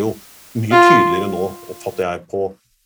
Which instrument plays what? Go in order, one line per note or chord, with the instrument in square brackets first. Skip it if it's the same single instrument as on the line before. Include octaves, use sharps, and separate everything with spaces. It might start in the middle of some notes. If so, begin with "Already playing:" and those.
[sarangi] F4